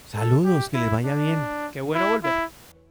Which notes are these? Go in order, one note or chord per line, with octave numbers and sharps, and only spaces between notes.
A4
G4
E4
D4
E4
E4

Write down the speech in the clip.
Saludos, que les vaya bien. Qué bueno volver.